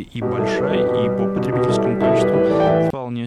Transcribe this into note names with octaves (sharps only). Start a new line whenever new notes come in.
B2 G4
G3 E4 A4
G3 B4
A4
B2 G4 B4
B2
G3
G3
B2
B2
G4
G3 E4 A4
G3 G4
B2 E4 A4
G3 G4 B4
A2 G4 B4
E3 A4 D5
G5
A2 B4 E5